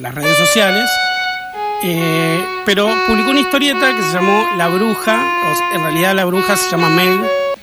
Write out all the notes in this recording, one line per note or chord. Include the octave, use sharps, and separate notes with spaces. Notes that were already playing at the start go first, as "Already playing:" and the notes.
D5
F#5
G#4
F#4
F#4
F#4
F4
F#4
F4
F#4
F#4
C#5